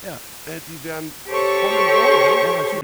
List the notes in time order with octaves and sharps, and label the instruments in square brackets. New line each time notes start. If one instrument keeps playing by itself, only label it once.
[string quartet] G4 A4 C5 C#5 C#6